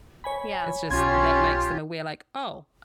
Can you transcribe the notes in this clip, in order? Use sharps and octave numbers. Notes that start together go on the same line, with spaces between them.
C#5 G#5 B5
B1 C#4 F4 G4 C6 G#6